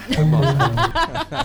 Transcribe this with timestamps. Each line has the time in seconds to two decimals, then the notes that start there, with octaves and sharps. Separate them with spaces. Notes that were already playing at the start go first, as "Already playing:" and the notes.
0.18 D#3
0.39 C#3
0.61 A#2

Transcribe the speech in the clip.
Hermosa.